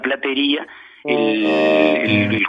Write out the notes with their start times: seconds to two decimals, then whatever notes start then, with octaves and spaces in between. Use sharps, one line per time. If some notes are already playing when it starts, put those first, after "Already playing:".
1.05 D3
1.43 D#2 D#5
2.05 G#2 B2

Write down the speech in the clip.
platería, el, el,